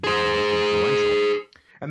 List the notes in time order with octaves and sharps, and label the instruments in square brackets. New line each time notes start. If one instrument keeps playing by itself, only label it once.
[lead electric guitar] G#4 C5